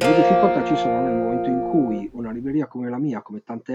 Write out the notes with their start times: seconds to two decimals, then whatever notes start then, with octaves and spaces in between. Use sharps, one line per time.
0.01 F3 A#3